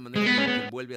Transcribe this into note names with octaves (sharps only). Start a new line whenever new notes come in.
G#3
B3
C#4
B3